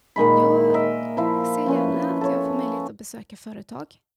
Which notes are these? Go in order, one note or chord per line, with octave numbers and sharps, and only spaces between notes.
A#2 D#3 G#3 B5
A#4 D#5 E5
F3 E4 F5
F3 C#4 B4
A4 C#5